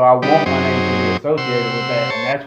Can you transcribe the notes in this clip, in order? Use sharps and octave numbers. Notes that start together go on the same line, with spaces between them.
D3 G3 D#4 G4 B4
F#2 F#3 C4 D#4 G#4 C5
C3 F#5 C6 E6
C5 C#5 A5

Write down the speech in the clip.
I want my name to be associated with that. And that's